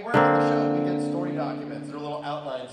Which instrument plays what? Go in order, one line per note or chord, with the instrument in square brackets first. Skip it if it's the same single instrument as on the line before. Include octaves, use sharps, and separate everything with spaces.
[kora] D3 A#3 C4